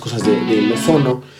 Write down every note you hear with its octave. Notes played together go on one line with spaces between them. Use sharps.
C#3
B2 F#3
B3
C#3 A3
B2
A2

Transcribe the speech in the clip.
cosas de, del ozono